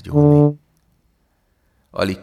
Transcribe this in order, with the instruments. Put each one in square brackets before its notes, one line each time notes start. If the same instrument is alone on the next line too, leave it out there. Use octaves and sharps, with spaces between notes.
[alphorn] D3